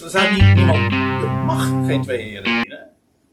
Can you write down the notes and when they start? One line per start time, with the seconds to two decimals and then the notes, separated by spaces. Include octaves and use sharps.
0.18 G#3
0.40 G2 G3
0.57 C3
0.75 A#2
0.92 C3
2.46 A#2